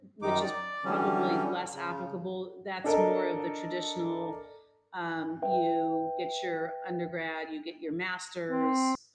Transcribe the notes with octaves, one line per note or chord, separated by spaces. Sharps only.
F#2 D#3 D#4 D6
D5
D3 E3 F#3 G3 C#4
C#3
D4 A4 A#4 D#5
B4 E5 G5
C4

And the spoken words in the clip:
which is probably less applicable, that's more of the traditional. Um, you get your undergrad, you get your master's